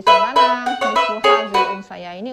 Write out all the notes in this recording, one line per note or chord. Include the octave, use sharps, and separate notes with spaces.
B4 E5
B4 E5
F#5
C#5 F#5
B4 E5
G#4 C#5
F#4 B4